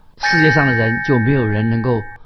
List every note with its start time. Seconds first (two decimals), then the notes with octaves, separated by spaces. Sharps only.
0.23 G#5 G6 A6 A#6 C#7